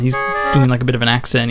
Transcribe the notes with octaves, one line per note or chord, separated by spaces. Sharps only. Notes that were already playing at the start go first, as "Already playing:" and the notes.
G#4 C#5
D5
C#4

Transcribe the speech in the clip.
He's doing like a bit of an accent.